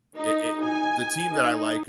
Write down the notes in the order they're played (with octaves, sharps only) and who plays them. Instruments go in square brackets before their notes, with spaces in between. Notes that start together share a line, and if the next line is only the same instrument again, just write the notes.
[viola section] D#4
G#5
D#4